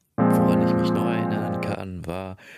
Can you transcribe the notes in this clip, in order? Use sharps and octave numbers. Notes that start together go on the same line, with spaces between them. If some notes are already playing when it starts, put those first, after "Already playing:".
A#2 F3 G#3 C4